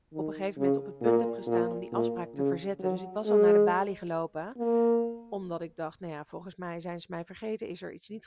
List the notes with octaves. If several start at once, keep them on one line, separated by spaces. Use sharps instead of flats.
D#3
C#3
A#2
A#2
A#2
C#3
F#3
G#3
A#3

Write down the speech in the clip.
op een gegeven moment op het punt heb gestaan om die afspraak te verzetten. Dus ik was al naar de balie gelopen, omdat ik dacht, nou ja, volgens mij zijn ze mij vergeten, is er iets niet